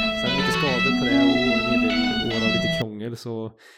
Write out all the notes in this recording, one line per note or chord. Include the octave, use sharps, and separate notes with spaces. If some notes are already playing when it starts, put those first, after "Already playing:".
Already playing: A3 E5
F#3 B4
A4
E3
F#4
F#3 E5
B3
C#4
B3
A3
B3
B3 F#5
F#5
A3
A3 E5
F#3
E3